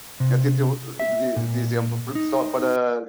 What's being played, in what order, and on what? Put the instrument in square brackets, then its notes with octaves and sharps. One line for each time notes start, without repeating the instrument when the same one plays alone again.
[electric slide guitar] C3
E5
A#2
D#4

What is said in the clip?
a título de, de, exemplo, só para.